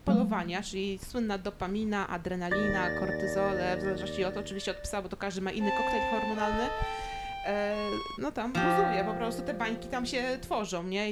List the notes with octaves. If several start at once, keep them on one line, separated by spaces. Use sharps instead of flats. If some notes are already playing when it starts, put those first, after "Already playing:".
F#3 G#3 A3 F5
D#2 D5 A6 A#6
C4 A5
A4 D#5
G5
C#6
F3 G4